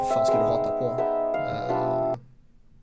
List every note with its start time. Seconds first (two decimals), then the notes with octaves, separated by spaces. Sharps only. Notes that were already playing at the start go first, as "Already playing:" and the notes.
Already playing: G#3 C4
0.10 E5
0.28 G#3 B3 D#4
0.98 G#3 B3 D#4 E5
1.34 F5
1.69 G3 B3 D4 F4 E5